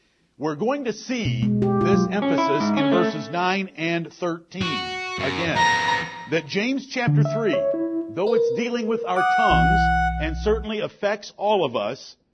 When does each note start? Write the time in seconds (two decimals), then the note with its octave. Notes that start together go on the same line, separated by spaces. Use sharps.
1.25 B2
1.42 G#3
1.62 G4
1.81 F4
1.93 F#3
2.22 C#4
2.38 E4
2.60 G#2
2.77 C#4
2.92 A3
4.62 F#4
5.19 F#2
5.56 F3 B3 A#5
7.07 D3
7.25 E5
7.53 C#5
7.74 E4
8.26 A#4 B4
9.16 F#5 D6 D#6
9.50 B1 E3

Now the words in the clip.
We're going to see this emphasis in verses 9 and 13 again. That James chapter 3, though it's dealing with our tongues and certainly affects all of us